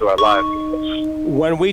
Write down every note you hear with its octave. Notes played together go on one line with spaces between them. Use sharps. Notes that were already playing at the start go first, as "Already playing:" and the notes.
D#4 C#6